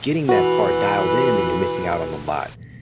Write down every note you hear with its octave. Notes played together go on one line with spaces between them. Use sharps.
E3 F#4 B4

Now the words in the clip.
getting that part dialed in, then you're missing out on a lot.